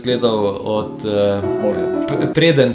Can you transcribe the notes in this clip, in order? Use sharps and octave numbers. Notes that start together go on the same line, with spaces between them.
D#2 C#3 F3
D#2 C#3 F3
B1 B2 F#3 E4 F#4
E4 F#4
E4 F#4
D4 E4
B2 F#3 D#4 F4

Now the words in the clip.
gledal od. eh, Možno, možno. p- Preden